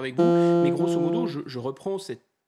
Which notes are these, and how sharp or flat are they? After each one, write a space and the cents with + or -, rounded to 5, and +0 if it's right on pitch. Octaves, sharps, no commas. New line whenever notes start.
F3 -30
F3 -45